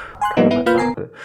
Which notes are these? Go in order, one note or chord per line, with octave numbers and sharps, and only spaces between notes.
G#5 C6 F#6
F3 G3 A#3 B3 D#4
B3 E4 B4
A#3 F4 B4 B5 F6 G6
B3 A#4 G#5 A#5 C7